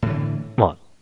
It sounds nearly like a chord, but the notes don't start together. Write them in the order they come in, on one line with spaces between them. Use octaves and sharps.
A2 E3 D3